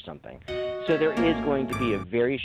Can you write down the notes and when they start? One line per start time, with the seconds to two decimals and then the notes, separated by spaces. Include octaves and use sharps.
0.48 F#4 D#5 F#5
0.87 A3 C#4
1.17 A1 A#3
1.70 G#1 D6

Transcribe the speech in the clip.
something. So there is going to be a very